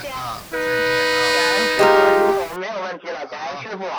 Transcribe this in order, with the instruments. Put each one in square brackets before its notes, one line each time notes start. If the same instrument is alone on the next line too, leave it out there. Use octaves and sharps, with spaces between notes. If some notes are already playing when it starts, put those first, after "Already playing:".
[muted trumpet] D#4 [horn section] B4
[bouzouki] G#3 F4 A#4 [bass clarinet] G4